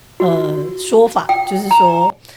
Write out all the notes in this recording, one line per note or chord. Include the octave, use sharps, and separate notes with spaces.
F#4
G5
A#5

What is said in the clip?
呃说法，就是说